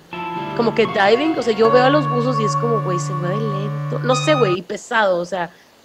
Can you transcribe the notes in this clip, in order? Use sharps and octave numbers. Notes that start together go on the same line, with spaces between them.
F3 E4 A5
D2 G3
C3 F#4 F5 C#6
B3 F5
D3 C#5 C#6
G5 D#6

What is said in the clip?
Como que diving, o sea, yo veo a los buzos y es como, güey, se mueve lento. No sé, güey, y pesado, o sea,